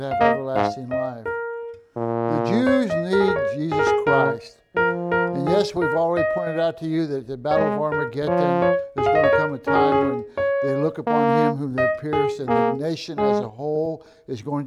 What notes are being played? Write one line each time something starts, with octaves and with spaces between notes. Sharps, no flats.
F5
A#3 D#5
G#2 F5
D#5
A#4
A#2
C#5
D#5
A#4
G#4
A#4
C#5
G#4
A#4
G#4
C#3 A#4
F3 A#4
A#4
G#4
A#4
D#5
C#5
G#3 D#5
A#4
F3 C#5
C#5
G#4
F5
D#5
C#5
A#4
C#4 A#4
G#4
G#4
G#4
C#5
A#3
D#5
G#4
A#3 G#4
G#3 G#4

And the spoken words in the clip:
have everlasting life. The Jews need Jesus Christ. And yes, we've already pointed out to you that the Battle of Armageddon is going to come a time when they look upon him whom they're pierced, and the nation as a whole is going